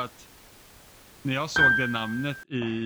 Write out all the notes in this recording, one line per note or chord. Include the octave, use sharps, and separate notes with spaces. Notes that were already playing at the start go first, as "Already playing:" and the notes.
G6